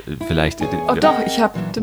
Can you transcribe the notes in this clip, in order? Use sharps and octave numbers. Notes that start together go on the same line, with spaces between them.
E4
E2 G2 G#4 C#5 G#5
C4 G#4 A#4 D#5 F#5 G5
A#2 E3 F#3 D4